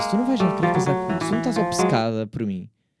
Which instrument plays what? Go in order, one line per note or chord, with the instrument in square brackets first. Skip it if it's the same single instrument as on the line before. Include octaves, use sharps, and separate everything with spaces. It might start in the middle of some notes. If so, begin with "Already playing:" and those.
Already playing: [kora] G#3 A#3
G3 A3
F3 G3
F#3
F#3
E3
E3
E3
F3
F#3 G#3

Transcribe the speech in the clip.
Se tu não vais já querer casar comigo, se tu não estás obcecada por mim,